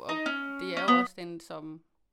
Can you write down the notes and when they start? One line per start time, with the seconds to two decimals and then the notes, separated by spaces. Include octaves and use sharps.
0.09 D#4
0.26 C#4
0.77 C#4
0.88 B3